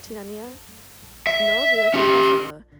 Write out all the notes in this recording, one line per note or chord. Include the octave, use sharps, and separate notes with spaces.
E5
C#4 G4